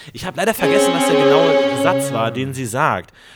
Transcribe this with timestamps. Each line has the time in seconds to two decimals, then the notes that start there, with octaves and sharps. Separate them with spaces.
0.64 C4 C#4 G#4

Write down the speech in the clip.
Ich habe leider vergessen, was der genaue Satz war, den sie sagt.